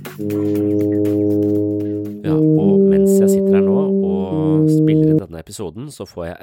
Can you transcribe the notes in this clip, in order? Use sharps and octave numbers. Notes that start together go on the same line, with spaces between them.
G#2
D#3
G3
D#3